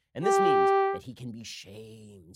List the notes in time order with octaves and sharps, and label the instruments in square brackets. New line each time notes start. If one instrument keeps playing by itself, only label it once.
[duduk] G4